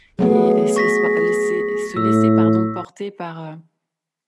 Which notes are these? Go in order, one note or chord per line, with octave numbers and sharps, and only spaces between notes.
F#3 A3 B3 G#4
C#6 A#6 B6
A2 E6